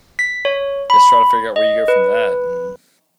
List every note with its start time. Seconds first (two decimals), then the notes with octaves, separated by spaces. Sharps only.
0.19 B6
0.45 C#5
0.90 B5
1.56 D#5
1.88 B4